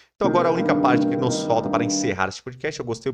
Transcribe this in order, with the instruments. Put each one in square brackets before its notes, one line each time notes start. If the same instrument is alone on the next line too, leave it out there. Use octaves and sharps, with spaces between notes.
[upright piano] D#3
G2
D#3
D#4
G2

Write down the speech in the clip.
Então agora a única parte que nos falta para encerrar esse podcast, eu gostei, eu